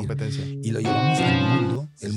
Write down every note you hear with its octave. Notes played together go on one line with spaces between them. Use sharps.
C#3
C4 D#4 F#4 C5
B2 F3 C#4 B4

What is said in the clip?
Competencia. y lo llevamos al mundo, el Sí.